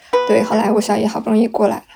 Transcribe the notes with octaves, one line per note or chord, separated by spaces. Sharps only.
B2 B4
B2